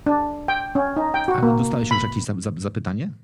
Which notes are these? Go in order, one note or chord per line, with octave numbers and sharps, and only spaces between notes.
D4
G5
C#4
D#4
G5
F#4
A#3
B5